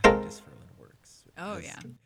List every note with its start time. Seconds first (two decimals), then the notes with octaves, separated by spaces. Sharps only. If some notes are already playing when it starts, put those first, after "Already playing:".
0.04 G#3 C4 F4 A4 A#4